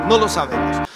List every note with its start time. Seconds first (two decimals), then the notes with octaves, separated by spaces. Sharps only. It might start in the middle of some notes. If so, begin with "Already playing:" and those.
Already playing: D#2 D#3 A#3 D4 F4
0.52 D#2 D#3 A#3 D4 F4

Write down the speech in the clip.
No lo sabemos.